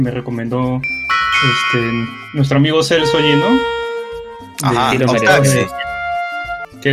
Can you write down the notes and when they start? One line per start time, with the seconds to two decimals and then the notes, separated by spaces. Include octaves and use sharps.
0.84 D7
1.10 C#6 E6 F#6 A#6 B6
1.32 E6 F6 C7 C#7 D#7 G7
3.00 A#4
5.16 C#5
5.71 F5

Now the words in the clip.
me recomendó este nuestro amigo Celso Gino. Ajá, Hot merece. Taxi. Que